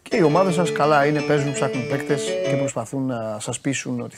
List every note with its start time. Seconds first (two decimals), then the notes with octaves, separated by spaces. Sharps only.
0.12 A3 A5
0.24 G#5
0.29 D3
0.35 A5
0.48 D3
0.65 A3 G#5
0.83 A3
0.93 G#5
1.01 D3
1.15 G#5
1.19 D3 A5
1.37 A3
1.47 G#5
1.56 A3
1.73 D3 A4
1.90 D3
2.09 A3
2.27 F#3 F#4
2.44 C#3 E4